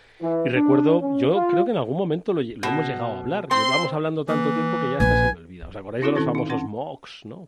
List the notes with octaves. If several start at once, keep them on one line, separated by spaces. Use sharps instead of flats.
E3
D4
C#4
F4
B2
C4 C6
E3 A#3
A#1 B4 G#5
C4 D4 E4 F#4 A4 C#5
D#3 C4 C#4 E4 A4
D#4 F5
C4 C#4 F#5 C6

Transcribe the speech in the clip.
y recuerdo, yo creo que en algún momento lo, hemos llegado a hablar. Llevamos hablando tanto tiempo que ya hasta se me olvida. ¿Os acordáis de los famosos MOOCs, no?